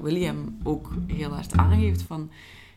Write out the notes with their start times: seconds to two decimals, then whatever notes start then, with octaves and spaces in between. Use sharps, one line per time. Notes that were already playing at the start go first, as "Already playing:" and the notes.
0.22 A3
0.61 A#1 D3
0.91 D3 F3
1.09 F3 G#3
1.54 F2